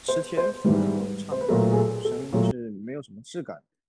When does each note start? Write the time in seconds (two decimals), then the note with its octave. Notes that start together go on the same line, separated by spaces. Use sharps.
0.08 C5
0.37 C5
0.65 G#2 E3 G3 B4
1.32 C5
1.41 B4
1.48 A#2 F#3 A3 A#4
1.72 G#4
1.76 A4
2.05 A4
2.33 A#2 F#3 A3